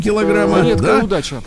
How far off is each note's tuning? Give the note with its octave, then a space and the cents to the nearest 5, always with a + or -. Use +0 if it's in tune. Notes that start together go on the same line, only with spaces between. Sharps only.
E3 -5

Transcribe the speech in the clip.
килограмма. Редкая да? удача.